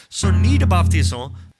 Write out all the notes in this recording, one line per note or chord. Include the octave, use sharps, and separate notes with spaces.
F2 B2 G#3